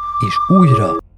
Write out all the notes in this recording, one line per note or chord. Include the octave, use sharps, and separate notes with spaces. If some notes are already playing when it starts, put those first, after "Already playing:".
Already playing: D6
E4 G#4 C#5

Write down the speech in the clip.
és újra